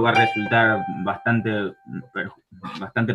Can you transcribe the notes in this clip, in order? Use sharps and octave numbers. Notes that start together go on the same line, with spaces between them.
G5 D7 F7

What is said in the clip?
va a resultar bastante, bastante